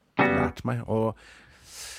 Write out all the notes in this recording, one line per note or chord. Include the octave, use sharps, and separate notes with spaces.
C#3 G3 B3 F#4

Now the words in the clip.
lært meg? Og